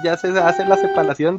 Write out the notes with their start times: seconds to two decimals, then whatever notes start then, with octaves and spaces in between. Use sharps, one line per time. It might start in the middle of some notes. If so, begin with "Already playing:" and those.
Already playing: F#5
0.39 F#4 G5
0.66 G4
0.94 G4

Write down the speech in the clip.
ya se hace la separación